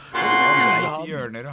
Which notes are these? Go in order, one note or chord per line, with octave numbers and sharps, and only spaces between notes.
A#2 C#3 F#4 F#5 C6